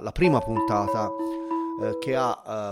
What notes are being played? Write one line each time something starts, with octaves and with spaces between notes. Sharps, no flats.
C#5 A5
E4 B5
C#5 B5
E4
E4 B5
B4
B4